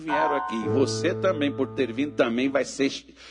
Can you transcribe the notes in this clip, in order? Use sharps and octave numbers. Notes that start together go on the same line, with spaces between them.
F#5 A5 A#5 C6 F#6 G6
A2 A3